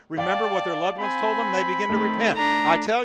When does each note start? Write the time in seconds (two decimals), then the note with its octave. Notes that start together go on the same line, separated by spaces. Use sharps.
0.18 D5 F5 G5 A5
0.99 C4 G#5 B5
1.90 D#3 A3 C4
2.36 D4 A#5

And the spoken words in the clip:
remember what their loved ones told them, and they begin to repent. I tell